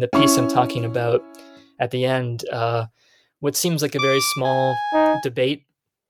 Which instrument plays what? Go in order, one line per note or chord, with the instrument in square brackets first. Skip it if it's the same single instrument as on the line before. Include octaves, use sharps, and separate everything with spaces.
[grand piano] C#4 E4 C#6
[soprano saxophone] D6
G#5
[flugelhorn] D#4